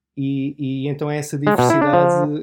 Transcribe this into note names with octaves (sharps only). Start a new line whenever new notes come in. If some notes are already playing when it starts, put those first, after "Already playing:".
G#3
B2
E4
D4
F3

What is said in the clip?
e, e, então é essa diversidade